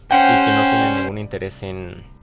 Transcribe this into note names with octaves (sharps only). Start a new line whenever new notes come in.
C#4 C5 F#5 G5